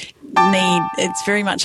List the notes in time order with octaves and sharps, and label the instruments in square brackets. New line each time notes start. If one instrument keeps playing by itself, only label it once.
[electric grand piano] G5 A5 D6 A6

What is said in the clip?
need, it's very much